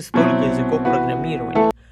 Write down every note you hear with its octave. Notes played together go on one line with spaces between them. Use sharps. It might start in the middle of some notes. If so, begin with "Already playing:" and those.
B2 F#3 C4 E4
E3 B3 F#4 B4
E3 A3 E4 A4